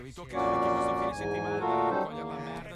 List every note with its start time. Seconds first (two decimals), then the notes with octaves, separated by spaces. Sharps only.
0.34 F2 A#2 A#3 C#4 F#4 D5
1.11 E2 G#2 G#5
1.61 A#2 A3 F4 F#4 A4 A#4
1.90 F#3 G3 C#4 D#4 A4 C5
2.08 E2 A#3